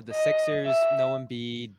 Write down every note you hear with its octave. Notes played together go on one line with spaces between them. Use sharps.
D#5
E5